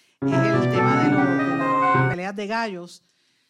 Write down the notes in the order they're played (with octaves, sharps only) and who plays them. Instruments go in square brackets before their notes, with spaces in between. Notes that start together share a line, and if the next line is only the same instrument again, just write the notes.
[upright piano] C#3
[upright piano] C3 [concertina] E4
[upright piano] B2 [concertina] D5
[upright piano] B2 [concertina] A4
[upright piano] C#3
[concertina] F#5
[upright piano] D3
[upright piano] C#3 [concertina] G4
[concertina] D#5
C5
F#5
[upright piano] C3